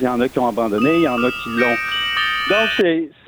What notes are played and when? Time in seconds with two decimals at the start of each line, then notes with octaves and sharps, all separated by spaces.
0.78 D#6 E7
1.17 D6 F6
1.57 G6 A#6 C#7 D7
1.89 G6 F#7
2.17 D6 D#6 A6 F7 G7
2.49 F#6 D#7 E7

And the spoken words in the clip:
Il y en a qui ont abandonné, il y en a qui l'ont. Donc, c'est,